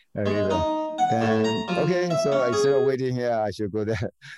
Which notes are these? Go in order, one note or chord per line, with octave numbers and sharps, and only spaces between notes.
G#3
D#4
F#5
A2
A#5
F3
E5
C#4
G#4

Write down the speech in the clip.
uh, river. Then okay, so instead of waiting here, I should go there.